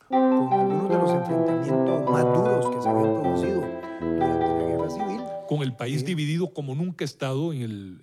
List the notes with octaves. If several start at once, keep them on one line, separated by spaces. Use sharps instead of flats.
C4 G4
A5
G3 G5
A4
F3 C5
G5
E3 E4
E4
C3 E4
D5
B2 B5
B4
B4
B5
A2 G5
C5
F2 G4
C5
E4
E4
E2 E4
G4
G4
D5
B5
G4
D5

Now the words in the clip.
con algunos de los enfrentamientos más duros que se habían producido durante la guerra civil. Con el país eh, dividido como nunca ha estado en, el,